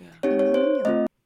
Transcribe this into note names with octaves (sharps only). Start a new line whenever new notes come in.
C4 D#4 G4 C#5
C#5
C5
A3 C4 F4 D#5